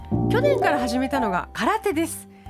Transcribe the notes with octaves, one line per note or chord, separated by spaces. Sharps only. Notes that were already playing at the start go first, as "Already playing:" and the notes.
A#1
F#4 G4 A#4 B4 D5
D5 F#5
F5 G5 A5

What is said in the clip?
去年から始めたのが空手です